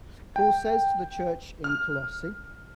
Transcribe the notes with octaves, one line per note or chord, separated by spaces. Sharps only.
G5
F6